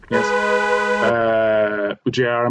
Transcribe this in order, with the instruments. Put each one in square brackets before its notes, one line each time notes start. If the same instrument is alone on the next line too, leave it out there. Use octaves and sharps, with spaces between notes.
[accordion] G#3 B4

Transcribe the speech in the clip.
conhece, uh, o J.R.R.